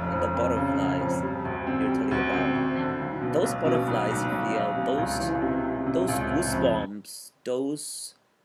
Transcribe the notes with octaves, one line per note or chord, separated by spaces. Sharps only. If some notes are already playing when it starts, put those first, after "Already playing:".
Already playing: F1 F2 C#3
F2
F2
C#3
F1
F2
G3
D2
C4
G3
D2
C4
D2
D3
B1
B2
B1
B2
B1
B1
B1
B1
C3
C#2
E3
C3
C3
C3
C#2
C#2
F2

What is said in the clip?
the butterflies you're talking about. Those butterflies you feel those those goosebumps those